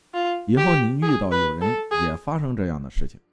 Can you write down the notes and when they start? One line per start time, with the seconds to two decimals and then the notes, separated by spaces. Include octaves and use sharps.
0.14 F4
0.58 G4
1.02 G#4
1.32 B4
1.62 A4
1.91 G#4